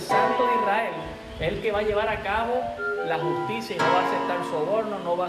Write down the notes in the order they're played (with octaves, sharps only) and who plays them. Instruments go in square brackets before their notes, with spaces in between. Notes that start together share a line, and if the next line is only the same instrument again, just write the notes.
[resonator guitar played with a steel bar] A3 F#4 B4 F#5 G5
[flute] D5 [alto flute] F5
[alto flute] G#4 [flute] F6
[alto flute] B4 [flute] G5
[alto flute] F4 [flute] B5
[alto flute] G5
[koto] C#3 A#3 C4 E4 A#4 C#5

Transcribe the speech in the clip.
santo de Israel. Es el que va a llevar a cabo la justicia y no va a aceptar sobornos, no va a